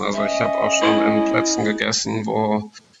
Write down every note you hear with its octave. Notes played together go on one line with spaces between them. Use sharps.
C#4 D#5 E5
E4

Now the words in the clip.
Also ich habe auch schon in Plätzen gegessen, wo